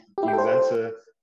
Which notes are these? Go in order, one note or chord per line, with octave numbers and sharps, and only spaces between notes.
G4
E4
G5
A4
C5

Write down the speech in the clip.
die ganze